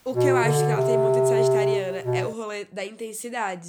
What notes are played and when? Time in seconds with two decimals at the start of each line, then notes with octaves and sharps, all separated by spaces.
0.12 B2
0.44 D3
0.76 C3
2.02 B2